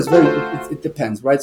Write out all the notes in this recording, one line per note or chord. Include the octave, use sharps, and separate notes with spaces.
A3 F4 F#4 A4 C5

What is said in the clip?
It's very, it, it depends, right?